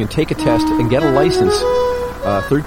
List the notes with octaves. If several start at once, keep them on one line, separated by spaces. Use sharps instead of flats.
D#4
E4
F#4
F#4
G#4
B4
C#5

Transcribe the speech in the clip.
and take a test and get a license, uh, third